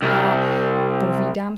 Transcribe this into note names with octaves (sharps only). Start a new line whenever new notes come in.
C2